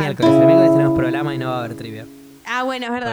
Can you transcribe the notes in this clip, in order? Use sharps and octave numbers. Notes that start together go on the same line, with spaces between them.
C#3 E4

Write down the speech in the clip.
miércoles. El miércoles tenemos programa y no va a haber trivia. Ah, bueno, es verdad.